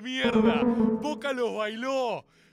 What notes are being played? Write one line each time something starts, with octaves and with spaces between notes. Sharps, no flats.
A#3
A3
A#3
B3
A#3
A3